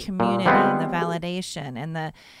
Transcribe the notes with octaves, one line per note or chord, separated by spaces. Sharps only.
A#2
F3 G3 G#3 B3 C4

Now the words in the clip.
the community, and the validation, and the